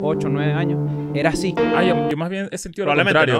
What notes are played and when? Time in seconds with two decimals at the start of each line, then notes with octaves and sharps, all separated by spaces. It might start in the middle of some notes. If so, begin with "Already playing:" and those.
Already playing: G3
0.14 D2
0.38 D3
0.62 D2
0.86 D3
1.10 D#2
1.34 F3
1.57 D#2 A#3
1.81 D3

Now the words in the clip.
8, 9 años, era así. Ah, yo, yo más bien he sentido lo contrario.